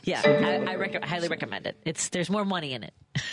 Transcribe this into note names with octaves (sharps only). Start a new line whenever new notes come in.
G#3 A4 D5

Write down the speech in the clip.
Yeah, to be I, I rec- highly recommend it. It's there's more money in it,